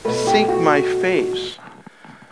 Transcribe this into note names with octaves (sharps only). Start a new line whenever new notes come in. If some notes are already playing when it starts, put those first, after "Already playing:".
B2 A3 B4
G4
F#4